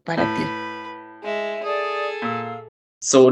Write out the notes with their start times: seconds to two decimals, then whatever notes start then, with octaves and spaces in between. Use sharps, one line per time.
0.17 A2 B4
1.24 G#3 E5
1.63 G#4 A4 D5 D#6
2.22 A#2 F5 E6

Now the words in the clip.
para ti. So